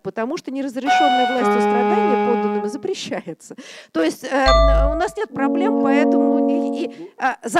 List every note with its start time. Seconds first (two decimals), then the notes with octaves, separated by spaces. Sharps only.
0.86 F#5
1.41 G#3
4.46 G#1 E5 D6
5.32 A#3 C#4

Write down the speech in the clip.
потому что неразрешенная властью страдания подданными запрещается. То есть э, у нас нет проблем, поэтому и, а,